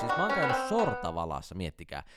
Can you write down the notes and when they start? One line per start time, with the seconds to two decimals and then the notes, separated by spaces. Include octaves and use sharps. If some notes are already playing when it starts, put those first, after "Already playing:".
Already playing: C3 D#3 G3
0.09 F#4
0.29 C#4
0.42 B3
0.49 C4
0.79 B3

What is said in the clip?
Siis mä oon käynyt sortavalassa, miettikää.